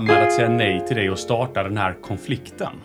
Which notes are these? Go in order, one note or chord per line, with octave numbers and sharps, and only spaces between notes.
F4 G#4 C7